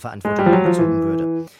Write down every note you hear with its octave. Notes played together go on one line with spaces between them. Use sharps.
G#3
G3
F3
F#3
F3
E3